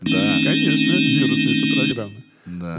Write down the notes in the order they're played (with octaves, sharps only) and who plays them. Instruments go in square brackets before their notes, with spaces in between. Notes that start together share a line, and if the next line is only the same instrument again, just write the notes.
[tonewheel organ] D#3 A3 C4 C#4 D#4